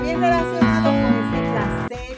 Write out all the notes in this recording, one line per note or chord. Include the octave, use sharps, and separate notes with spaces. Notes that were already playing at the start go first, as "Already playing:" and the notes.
Already playing: B2 B3
B2
B3
A2
C#4
A2
E3
E1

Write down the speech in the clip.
bien relacionado con ese placer